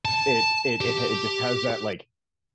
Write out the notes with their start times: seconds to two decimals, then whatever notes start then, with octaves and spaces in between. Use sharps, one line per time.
0.05 A5
0.81 G4